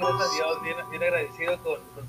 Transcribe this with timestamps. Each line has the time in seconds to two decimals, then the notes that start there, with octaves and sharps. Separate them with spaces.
0.02 F#4 G4 B5 D6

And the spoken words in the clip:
gracias a Dios. Bien, bien agradecido con, con